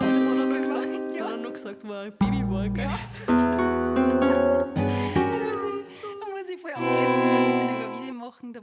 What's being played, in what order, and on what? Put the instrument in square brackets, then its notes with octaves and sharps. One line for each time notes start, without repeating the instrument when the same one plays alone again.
[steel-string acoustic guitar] C4 D#4 G4
[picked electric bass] A#1 G3
[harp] E2
F#4
C4
C#4
[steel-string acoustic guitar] G2 B3 D4 G#4 B4
C#4 F#4 G4 A#4
[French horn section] B2 [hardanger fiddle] C4 E4